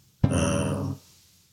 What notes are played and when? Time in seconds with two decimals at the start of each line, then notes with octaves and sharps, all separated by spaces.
0.23 G2 C#3 G3 C4